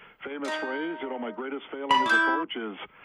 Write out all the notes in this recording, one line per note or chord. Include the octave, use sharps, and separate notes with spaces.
D#4 A#5
D5 B5
E4 D6 D#6 G6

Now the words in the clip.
famous phrase, you know, my greatest failing as a coach is